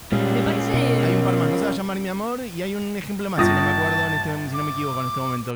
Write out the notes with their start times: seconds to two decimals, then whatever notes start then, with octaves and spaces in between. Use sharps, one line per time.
0.12 A#2 G3 G#3 C#4 F4
0.74 B2 A#4
3.38 G1 G3 F4 A5 D#6 A#6
4.55 D6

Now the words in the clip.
me parece... Hay un par más, no se va a llamar mi amor, y hay un ejemplo más, si no me acuerdo, en este, si no me equivoco en este momento.